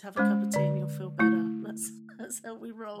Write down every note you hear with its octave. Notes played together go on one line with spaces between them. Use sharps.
G#3 C#4 C5 D6
D3 D5
A3 E4